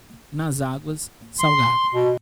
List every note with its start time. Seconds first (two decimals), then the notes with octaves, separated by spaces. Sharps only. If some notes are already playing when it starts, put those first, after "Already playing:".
1.39 C6
1.94 B2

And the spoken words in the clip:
e nas águas salgada.